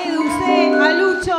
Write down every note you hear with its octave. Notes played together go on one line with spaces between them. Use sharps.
D4 E4
B5 C6 C#7
C4 D4 F#4 G4 D#5 F5
F#6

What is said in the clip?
Edu C, a Lucho,